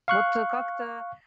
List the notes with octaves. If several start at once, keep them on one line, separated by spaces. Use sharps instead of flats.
F5 C#6 F#6